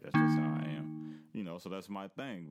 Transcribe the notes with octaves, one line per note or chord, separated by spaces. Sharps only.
D#3 A#3 D#4